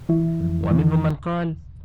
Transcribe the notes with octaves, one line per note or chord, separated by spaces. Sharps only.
E3 E4
F2
E3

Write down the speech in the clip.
ومنهم من قال